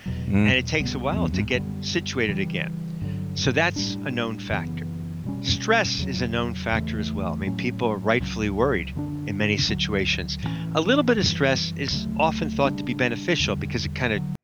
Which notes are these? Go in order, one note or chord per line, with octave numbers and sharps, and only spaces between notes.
E2 B2 F#3
C#2 C#3 G3 B3
F#2 D3 G3 B3
C#3 E3 G3
G2 D3 F#3
A2 G3 D4
F#2 C#3 E3 B3
B2 G3 C#4
E2 C#3 F#3
E2 C#3 E3 A3
A2 F#3 C#4
C#2 C#3 F#3
F#2 D3 A3 D4
D2 D3 F#3
A2 E3 G3 C#4
F#2 E3 G3
D2 C#3 F#3 A3
C#3 G3 D4
E2 D3 G3
D3 F#3